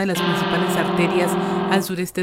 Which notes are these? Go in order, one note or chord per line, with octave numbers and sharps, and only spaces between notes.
F3 G3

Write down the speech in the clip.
de las principales arterias al sureste